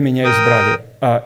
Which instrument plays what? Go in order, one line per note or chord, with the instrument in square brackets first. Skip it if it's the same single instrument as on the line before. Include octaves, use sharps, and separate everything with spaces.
[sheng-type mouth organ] A#4 G5 D#6